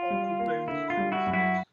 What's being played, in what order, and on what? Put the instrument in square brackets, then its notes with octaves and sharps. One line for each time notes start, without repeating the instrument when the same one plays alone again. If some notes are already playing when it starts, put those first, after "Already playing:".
Already playing: [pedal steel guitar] F4
[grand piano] G3
A#3
[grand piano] D3 [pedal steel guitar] E4
[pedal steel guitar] F4
[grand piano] G3
[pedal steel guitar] E4 F#4
[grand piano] F#2
[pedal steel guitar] E4 F#4